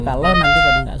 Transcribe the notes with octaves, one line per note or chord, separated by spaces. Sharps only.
D#5
D#5
F5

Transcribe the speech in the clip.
Kalau nanti pada nggak